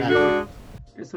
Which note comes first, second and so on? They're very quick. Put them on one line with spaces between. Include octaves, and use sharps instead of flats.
F#4 D4 G#3